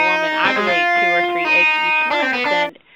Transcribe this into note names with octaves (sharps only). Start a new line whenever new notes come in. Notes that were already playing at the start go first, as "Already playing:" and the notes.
Already playing: D#4
C4
G#3
F4
D#4
D4
C4
B3
D4